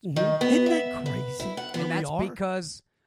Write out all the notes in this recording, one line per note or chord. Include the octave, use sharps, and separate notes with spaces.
D#3
B3
E5
B4
E4
F#5
B3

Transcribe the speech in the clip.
hmm Isn't that crazy? And that's because